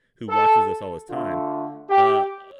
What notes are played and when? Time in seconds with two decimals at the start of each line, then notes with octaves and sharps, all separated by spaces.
0.28 A4
1.09 D3 A3 F4
1.90 G4